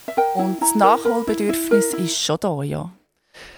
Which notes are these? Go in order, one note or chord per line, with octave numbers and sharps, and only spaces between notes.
E5
A#4 G5
E4
E4 A#5
A#4
A#4 B5
E4
E4
A#4
E4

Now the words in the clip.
Und das Nachholbedürfnis ist schon da, ja.